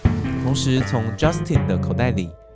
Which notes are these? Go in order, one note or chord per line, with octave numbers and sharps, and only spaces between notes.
F2 G#2 D3 A#3
F1 C3 E3 C4
G2
G#1 F3
F2 C#3 F#3 G3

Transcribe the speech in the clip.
同时从 Justin 的口袋里